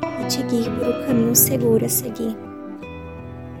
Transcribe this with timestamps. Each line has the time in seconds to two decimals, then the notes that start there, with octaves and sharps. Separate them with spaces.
0.03 E4
0.22 B2 B3
0.65 E2 G2 G#3 A3 B3
0.83 C#4 D4 E4 B4 D#5
1.09 B2 D3 F3 G3 A#3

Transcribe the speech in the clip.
e te guie por um caminho seguro a seguir.